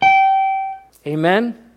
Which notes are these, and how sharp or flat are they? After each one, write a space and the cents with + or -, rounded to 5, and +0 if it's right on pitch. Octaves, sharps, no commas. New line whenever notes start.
G5 -20